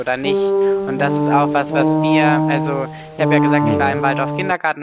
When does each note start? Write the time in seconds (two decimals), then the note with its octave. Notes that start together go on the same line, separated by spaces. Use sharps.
0.25 G3
0.97 D3
1.71 D#3
3.19 D3
3.92 D3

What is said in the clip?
oder nicht. Und das ist auch was, was mir, also ich habe ja gesagt, mhm. ich war mhm. im Waldorf Kindergarten